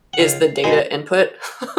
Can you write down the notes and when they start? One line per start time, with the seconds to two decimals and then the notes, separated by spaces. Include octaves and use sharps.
0.14 F#5
0.19 C#2 F5
0.64 B2 G#3 D#4 G#4